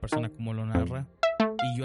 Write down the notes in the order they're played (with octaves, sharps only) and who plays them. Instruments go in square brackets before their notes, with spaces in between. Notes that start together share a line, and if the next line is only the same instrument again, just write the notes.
[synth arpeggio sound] D#3
F2
E5
A3
F5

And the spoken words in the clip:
persona como lo narra y yo